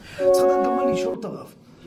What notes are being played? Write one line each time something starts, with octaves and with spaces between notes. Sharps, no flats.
C#4 F#4 C#5